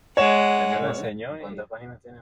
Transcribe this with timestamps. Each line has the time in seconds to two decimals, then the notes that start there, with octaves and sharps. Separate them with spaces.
0.17 G#3 C#5 F#5 E7